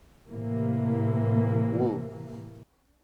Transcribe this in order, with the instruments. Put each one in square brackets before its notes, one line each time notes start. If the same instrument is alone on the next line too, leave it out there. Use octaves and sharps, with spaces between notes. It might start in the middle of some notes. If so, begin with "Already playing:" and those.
[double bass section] A2 C3 E3 A#3